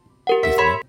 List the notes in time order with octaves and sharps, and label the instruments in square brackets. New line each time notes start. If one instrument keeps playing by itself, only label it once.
[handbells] G4 A#4 F#5
[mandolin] E5
[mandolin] C#5 E5 B5 [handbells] C6